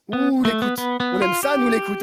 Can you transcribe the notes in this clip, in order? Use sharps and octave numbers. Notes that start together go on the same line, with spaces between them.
B3
A3
B3
B3
B3
F4
G4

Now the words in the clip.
Ouh, l'écoute. On aime ça, nous, l'écoute.